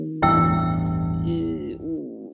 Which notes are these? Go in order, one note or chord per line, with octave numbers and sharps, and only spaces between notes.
A1 E2 G2 E4 G5 E6